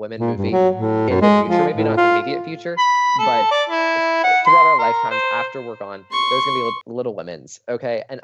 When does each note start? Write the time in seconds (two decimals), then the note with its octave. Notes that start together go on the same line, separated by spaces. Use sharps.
0.19 A#2
0.37 G2
0.51 F#3
0.76 A2
1.09 F#2
1.21 G#3
1.48 F3
1.74 A2
1.97 F4
2.78 B5
3.19 A4
3.51 D5
3.69 E4
4.24 F#5
4.46 C6
4.79 A#4
5.11 C5
6.12 C6 C#6